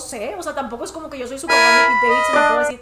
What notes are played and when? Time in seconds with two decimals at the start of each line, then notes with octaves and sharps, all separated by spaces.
1.50 E4 A#4 F5 G#5 B5
2.09 D#5
2.33 D4 D5